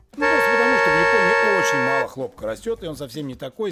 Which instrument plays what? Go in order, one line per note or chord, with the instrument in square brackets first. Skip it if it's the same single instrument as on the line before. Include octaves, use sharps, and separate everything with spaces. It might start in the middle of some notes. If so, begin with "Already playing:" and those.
[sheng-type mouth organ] A#4 C#5 A5